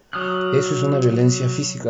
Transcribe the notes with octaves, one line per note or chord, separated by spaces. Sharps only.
F#3 D#6 F6 F#6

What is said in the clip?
Eso es una violencia física.